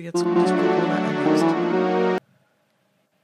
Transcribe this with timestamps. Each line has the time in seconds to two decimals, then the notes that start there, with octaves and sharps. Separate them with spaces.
0.14 F3 F#3 A3 D4 F#4
0.25 F3
0.35 F3
0.46 F#3
0.55 F3
0.78 F3 F#3 A3 D4 F#4
1.25 D#3
1.41 E3 A#3 D#4 F#4 A#4
1.57 F3
1.73 F#3